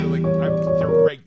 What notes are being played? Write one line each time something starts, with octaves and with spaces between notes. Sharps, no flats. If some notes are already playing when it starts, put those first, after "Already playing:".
Already playing: E2 E3 G3
C#5
D5
C#5
C#5
A#4